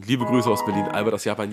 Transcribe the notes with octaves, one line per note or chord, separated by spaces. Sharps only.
G#3 B5
C#6
B3 B5
A#5
D#3 G#5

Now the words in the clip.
Liebe Grüße aus Berlin, Albert aus Japan.